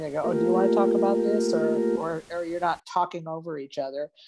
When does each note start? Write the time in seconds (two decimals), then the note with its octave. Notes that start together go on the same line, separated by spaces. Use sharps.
0.24 A3 A#3 F4 G4 A#4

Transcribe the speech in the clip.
there go, oh, do you want to talk about this? Or, or, or you're not talking over each other.